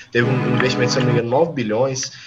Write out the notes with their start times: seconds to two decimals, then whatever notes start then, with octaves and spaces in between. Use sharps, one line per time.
0.21 D3 G#3 B3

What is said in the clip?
Teve um, um investimento, se eu não me engano, 9 bilhões.